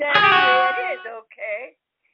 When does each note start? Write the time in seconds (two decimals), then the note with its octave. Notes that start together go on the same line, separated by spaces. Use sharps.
0.15 G#4
0.24 G4
0.32 F#4